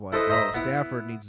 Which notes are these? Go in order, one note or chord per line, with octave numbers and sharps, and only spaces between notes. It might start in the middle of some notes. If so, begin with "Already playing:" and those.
E4 A4 B4 C5 D#5
C5 D#5 E5 A#5 B5
B3 E4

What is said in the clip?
like, oh, Stafford needs